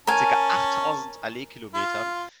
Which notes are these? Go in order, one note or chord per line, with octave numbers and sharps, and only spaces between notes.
C#4 A#4 G#5 A5
F4